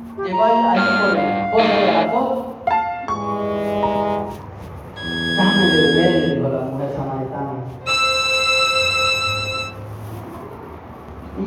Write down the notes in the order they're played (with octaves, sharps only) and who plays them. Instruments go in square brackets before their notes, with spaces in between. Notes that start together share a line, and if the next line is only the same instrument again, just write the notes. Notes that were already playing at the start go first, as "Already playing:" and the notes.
[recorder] G4
A#5
[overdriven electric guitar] G2 [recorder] F6
[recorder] F5
[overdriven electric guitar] A3 D#4
[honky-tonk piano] F5 A5
[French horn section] E3 G3 G#3 [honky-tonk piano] C#6
[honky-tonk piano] A#5
[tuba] E2 [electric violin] G#6
[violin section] C5 E6